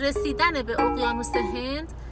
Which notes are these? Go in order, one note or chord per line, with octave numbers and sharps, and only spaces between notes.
G#4
D4 F4 A#4 G#5 B5
G#5 A#5
F4 F#4 G#5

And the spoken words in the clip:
رسیدن به اقیانوس هند